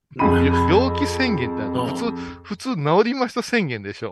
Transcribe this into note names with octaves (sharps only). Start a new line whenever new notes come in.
F2 G#4 B5 D#7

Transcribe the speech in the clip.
病病気宣言ってあの、うん普通、普通治りました宣言でしょ。